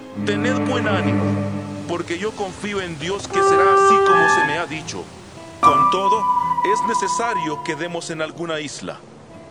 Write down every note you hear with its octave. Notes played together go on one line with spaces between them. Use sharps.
G#2 D3
G4
G#5 A5
B5 D6